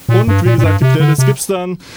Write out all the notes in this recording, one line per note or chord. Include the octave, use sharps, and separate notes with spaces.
A#2
G2
A#2
A#2
G2
C3
D3
C3